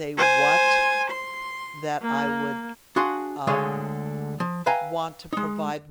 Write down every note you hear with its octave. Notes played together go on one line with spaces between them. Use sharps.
C5 G#5
C6
A#3
D4 F#4 G#4 F5 C6
D2 D3 G#3 G#4 C#5 F5
F3
B4 E5 F5 G5 G#5 A#5
G#3 D#4